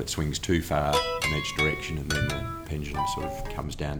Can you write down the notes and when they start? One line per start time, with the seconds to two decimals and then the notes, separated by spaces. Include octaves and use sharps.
0.93 B4 E5 B5
1.22 C#5 C6
1.59 F#4
2.10 D5 F#6
2.30 E4
2.94 D5 G5 B5
3.20 C#4 G4
3.45 D#4 G#4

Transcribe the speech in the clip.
It swings too far in each direction, and then the pendulum sort of comes down